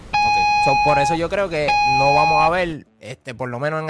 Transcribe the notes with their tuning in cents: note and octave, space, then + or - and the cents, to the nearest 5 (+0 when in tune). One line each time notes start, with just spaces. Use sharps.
G#5 +0
G#5 -5